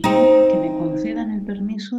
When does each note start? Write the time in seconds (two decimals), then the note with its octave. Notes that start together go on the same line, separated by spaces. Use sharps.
0.04 C4 D#4